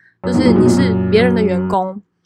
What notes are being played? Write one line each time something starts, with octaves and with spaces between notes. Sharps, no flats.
F#2
E2 G#2
F#2 A#2
G#2 B2
F#2 A#2
F#2 A#2
F#2